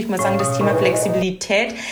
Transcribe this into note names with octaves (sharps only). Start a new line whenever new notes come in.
A2 C#3
B2
A2 D#3
E3
E3
G#3
D#4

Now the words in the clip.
ich mal sagen, das Thema Flexibilität